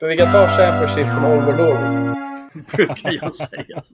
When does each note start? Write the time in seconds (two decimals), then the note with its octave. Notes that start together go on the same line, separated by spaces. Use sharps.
0.19 G2 B3 E5 F5
1.02 A#2 F5
1.71 C#4